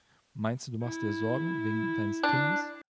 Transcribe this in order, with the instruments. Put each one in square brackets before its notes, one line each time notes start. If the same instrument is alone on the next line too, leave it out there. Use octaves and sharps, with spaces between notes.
[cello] E4
[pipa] D4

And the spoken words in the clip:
Meinst du, du machst dir Sorgen wegen deines Kindes?